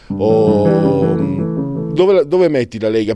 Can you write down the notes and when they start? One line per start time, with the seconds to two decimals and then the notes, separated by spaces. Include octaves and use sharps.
0.10 G2
0.29 E3 G3
0.47 G2
0.65 E3 G3
0.83 C#3
1.02 E3 A3
1.20 C#3
1.38 E3 A3
1.57 C#3
1.75 E3 A3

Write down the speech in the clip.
o... Dove, dove metti la Lega?